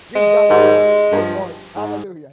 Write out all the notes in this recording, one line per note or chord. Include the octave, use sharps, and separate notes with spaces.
G#3
G#2 D#3 G3
G2 F3
G#2